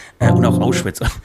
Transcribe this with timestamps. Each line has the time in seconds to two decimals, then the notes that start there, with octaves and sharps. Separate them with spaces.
0.21 G2 B2 F3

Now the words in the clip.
äh, und auch Auschwitz.